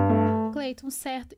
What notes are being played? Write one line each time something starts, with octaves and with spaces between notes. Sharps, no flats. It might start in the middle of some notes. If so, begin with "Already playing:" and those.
Already playing: G2
A3